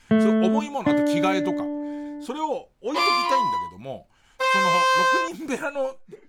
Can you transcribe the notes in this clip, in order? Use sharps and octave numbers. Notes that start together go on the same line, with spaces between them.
A3
D4
F4 D6
B5
C5